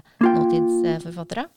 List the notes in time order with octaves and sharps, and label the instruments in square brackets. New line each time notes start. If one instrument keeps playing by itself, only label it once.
[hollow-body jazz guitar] A#3 F4 G5